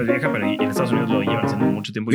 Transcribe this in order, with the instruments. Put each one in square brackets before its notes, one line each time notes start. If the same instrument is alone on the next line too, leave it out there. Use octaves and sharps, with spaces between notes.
[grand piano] C#4 F4
A#3 C#4
C4 D#4
G#3 C4
F3 G#3
C#3 F3
C3 D#3
A#2 C#3
A#2 C#3
C3 D#3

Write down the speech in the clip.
Es vieja, pero en Estados Unidos lo llevan haciendo mucho tiempo.